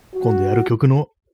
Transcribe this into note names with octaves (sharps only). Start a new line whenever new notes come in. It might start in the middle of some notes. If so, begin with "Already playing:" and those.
F#4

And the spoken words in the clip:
今度やる曲の